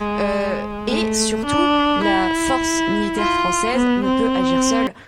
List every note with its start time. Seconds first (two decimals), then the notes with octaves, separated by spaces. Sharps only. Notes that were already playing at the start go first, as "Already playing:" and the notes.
Already playing: G#3
0.88 A3
1.46 D4
2.04 E4
3.18 F4
3.76 B3
4.05 C4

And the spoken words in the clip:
et surtout, la force militaire française ne peut agir seule